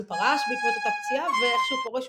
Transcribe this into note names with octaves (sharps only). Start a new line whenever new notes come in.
G#5
C#6
C6
C6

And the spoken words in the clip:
הוא פרש בעקבות אותה פציעה, ואיך שהוא פורש